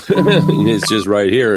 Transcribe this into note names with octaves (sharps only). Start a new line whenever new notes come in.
D#3 F#3 D4 B5
D6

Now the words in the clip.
it's just right here.